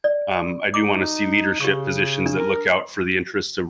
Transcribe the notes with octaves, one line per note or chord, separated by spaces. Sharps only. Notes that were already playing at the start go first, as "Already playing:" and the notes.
D5
D#4 D6
C#3 G4 C#6
D4
A#4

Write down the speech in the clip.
um, I do want to see leadership positions that look out for the interests of